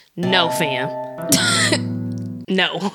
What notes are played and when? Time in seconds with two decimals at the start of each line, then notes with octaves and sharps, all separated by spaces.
0.23 C3 D#5 A5 A6
1.18 E3 F3 E5
1.37 A2 E3 F#3 B3